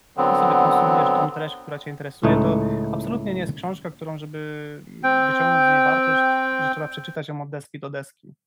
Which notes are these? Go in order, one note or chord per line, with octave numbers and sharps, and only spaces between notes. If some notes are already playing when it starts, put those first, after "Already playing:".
D3 F#3 B3 C4
C#2 A2 A3 D#4
C4 G5